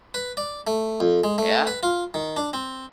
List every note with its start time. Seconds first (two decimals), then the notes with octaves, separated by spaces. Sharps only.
0.14 B4
0.37 D5
0.67 A3
1.00 F2
1.24 G#3
1.38 A3
1.67 B4
1.83 F4
2.14 D#3
2.37 D4
2.53 C4